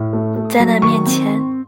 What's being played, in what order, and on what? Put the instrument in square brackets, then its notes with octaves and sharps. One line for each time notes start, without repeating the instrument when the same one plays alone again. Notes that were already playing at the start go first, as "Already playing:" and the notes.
Already playing: [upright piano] A2
A3
A3
F#3
D#3 C#6
C4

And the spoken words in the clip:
灾难面前，